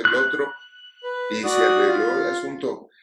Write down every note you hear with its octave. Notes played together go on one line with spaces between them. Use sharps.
F#6
B4
F#4 D5 D#6
F4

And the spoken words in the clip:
el otro? Y se arregló el asunto.